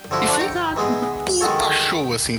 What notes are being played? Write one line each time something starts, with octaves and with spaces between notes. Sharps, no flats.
D3 F3 E4 F#4
G5 A#5 C#6
E3 G#3 B3 D#4 G#4
D#3 G#3 F#4 A4 C#5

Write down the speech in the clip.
E foi um exato. puta show, assim.